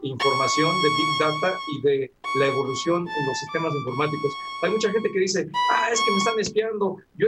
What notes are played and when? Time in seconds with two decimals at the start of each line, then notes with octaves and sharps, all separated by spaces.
0.20 C#6
2.25 C#6
2.67 C#6
3.07 A5
3.48 D6
3.90 C#6
5.54 B5
5.95 C#6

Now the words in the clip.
información, de big data y de la evolución en los sistemas informáticos. Hay mucha gente que dice, ah, es que me están espiando. Yo